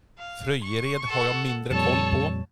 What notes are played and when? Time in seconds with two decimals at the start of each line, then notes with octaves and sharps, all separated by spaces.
0.19 F5
0.62 C#6
1.07 A4 F#5
1.71 F2 A#2 G3 A4 C#5 A5